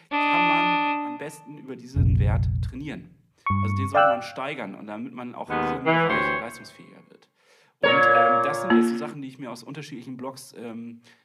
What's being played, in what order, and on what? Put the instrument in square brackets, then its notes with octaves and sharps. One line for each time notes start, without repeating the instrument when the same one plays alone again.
[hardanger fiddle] D4 D#5
[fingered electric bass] F1 A#1
[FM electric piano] G2 C#6
D5 F5 G5 E6 F#6
[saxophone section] D#2 G#3 B3
E3
D2 E3 G4 C5 C#5
[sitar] A#2 A#4 C#5
[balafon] F5
A#3 F4